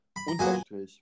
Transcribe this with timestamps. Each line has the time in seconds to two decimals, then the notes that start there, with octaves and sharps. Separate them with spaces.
0.16 B5
0.28 A#5
0.39 A#2 F#3 B3 G#5